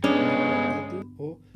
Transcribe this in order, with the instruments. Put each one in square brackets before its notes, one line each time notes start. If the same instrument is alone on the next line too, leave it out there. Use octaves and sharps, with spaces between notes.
[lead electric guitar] G3 B3 [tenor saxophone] G#3 [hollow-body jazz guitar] C#4 [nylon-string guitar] D4